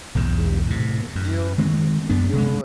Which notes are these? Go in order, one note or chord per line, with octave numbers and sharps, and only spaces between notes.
B1 E2 G#2
A2 C3
F#2
D#3 G#3 C4
F#2 B3 D4
C3 G#3